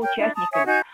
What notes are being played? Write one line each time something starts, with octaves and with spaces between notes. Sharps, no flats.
A#4 C#5 G5
D4 E4
A5 A#5 D#6
C#5 E5 G#5 D#6
D#4 F#4 G#5 G6